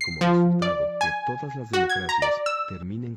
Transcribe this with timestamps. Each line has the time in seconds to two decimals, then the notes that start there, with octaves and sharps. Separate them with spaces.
0.01 C7
0.21 F3
0.62 D5
1.01 G#5
1.73 F#4
1.90 G#6
2.09 A#5
2.22 D5
2.46 E6